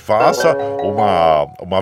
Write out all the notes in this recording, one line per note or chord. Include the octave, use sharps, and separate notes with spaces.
D#3 B4
C#3
B2 C#5
C#3
F5
F5
F#5